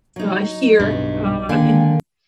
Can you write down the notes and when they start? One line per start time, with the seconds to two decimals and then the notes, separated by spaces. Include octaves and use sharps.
0.16 F#3 D#4
0.80 B1 G2
1.49 D3 D#3 A#3 G5 G#5